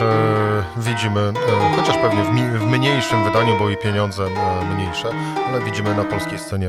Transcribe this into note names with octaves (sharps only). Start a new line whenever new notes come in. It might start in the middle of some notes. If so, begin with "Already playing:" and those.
Already playing: G4
D#3
A#2
A#2
E2 B4
A#4
D#3 G#4
G4
E2 E4
D#3 D#4
A#2
D#4
A#2 E4
E4
A#2 A#4
A#2
A#4
G2 G#4
D#3
G2
D#3
G2 G4
E3
G2 D#4
E3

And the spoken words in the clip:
e, widzimy, e, chociaż pewnie w, mi, w, mniejszym wydaniu, bo i pieniądze e, mniejsze, ale widzimy na polskiej scenie